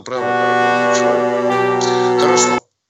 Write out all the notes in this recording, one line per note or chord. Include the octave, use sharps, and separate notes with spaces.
B2 G3 F#4
B2 F#3 G4
G4
A4